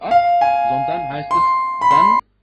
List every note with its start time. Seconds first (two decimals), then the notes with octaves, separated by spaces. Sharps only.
0.11 F5
0.41 G#5
1.31 C6
1.81 B5
1.91 C6